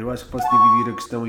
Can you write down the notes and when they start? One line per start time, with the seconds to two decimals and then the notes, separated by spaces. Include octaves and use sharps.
0.39 F#5
0.44 A5
0.49 C#6